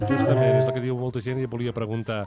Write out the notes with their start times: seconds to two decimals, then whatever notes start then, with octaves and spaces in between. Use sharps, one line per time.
0.01 G#2
0.10 C#4
0.18 A2
0.26 B2
0.34 C3